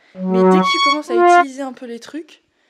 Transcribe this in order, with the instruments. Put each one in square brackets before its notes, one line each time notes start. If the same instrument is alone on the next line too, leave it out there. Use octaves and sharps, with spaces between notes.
[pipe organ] F#3
C#6
F4